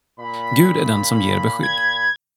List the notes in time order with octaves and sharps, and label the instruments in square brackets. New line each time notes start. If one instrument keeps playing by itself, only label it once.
[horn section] A#2 B5
[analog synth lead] G#6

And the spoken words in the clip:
Gud är den som ger beskydd.